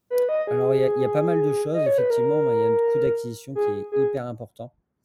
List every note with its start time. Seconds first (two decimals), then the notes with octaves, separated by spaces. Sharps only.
0.10 B4
0.29 D#5
0.47 G#4
1.74 D#5
1.86 C#5
1.98 B4
2.10 A#4
3.55 G#4
3.92 G#4